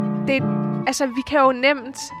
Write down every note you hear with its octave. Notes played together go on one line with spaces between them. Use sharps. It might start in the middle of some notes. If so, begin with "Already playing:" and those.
Already playing: D3 F3 G#3
D3 F3 G#3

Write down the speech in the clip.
det, altså, vi kan jo nemt